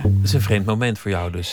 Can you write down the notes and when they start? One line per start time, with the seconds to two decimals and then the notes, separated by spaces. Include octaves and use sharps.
0.05 G2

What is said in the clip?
Dat is een vreemd moment voor jou dus.